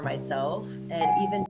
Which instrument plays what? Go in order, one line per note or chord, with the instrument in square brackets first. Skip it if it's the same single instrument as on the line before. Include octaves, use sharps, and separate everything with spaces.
[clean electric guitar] C2
[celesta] F#5 G#5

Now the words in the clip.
myself and mm-hmm. even